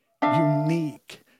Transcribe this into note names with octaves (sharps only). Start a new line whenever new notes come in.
D4 E5 F5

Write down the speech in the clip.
unique?